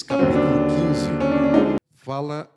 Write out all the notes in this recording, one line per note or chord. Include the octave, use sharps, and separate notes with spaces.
C#4
D#2 D3 F#3 C4
D4
C#4
D4
D4
D3 F3 G#3 D#4